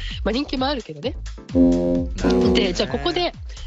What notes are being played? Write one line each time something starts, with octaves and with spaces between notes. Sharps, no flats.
F2 C4
F#2 B3